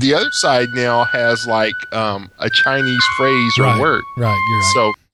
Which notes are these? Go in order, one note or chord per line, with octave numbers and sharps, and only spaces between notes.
F#6
G6
F#6
C6
C#6
C6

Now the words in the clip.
the other side now has like um a chinese phrase or Right. word Right, you're right. so